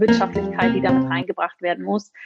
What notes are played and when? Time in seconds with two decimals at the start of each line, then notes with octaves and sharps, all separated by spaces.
0.08 F2 A#3
0.35 F2 G3
0.61 C3 A#3
0.89 C3 C4